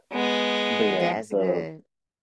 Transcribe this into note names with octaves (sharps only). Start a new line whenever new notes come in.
G#3 B3